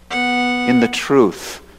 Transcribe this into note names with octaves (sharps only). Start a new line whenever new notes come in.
B3 F#5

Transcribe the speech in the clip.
in the truth,